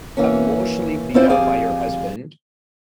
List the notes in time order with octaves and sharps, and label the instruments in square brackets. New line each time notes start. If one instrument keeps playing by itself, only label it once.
[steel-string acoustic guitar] E3 A#3 C#4
C4 C#4 E4 F4 C5 D5
F2 G#3 G4 G#4 D5 F5